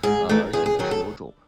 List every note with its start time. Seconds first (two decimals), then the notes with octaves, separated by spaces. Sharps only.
0.03 G#2 G#4
0.29 E3 A3 D#4
0.53 E2 G#4
0.66 G#4
0.79 D#3 F#3 G#4
0.91 A4